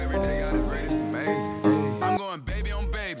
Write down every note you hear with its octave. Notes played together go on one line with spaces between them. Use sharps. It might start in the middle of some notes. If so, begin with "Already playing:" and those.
Already playing: C4 F4
G3
G#2
D#3
G#3
G#2
F#4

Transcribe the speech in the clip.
Every day God is great, it's amazing. Hey. I'm going baby on baby.